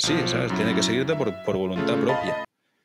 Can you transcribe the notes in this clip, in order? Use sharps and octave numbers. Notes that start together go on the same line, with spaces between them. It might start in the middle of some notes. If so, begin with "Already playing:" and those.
B1 F3
F#2 F#3 E4
E5
C#3 A3 F4
D#5 F5 A5 B5 A6
D#5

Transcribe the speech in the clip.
sí, ¿sabes? Tiene que seguirte por, por voluntad propia.